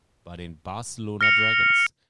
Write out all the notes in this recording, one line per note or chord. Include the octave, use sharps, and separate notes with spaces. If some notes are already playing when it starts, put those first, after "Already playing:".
F6 A#6 C#7 F7